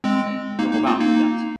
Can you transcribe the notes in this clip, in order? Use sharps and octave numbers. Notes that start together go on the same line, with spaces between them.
G#3 C4
A#3 D#4
A#3 D#4
C4 F4
A#3 D#4